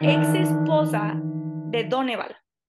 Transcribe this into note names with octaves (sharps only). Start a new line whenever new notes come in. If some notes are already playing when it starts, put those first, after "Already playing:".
D#3 E3 D4